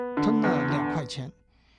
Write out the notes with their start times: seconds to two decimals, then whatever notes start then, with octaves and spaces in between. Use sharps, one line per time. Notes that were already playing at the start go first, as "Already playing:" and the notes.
Already playing: B3
0.17 D3
0.44 E2
0.70 D3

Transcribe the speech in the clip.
吞了两块钱，